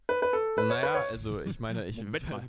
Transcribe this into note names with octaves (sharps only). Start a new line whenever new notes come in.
B4
B4
A4
B4
C#5
B4
C#5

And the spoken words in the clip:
Naja, also ich meine, ich Moment mal.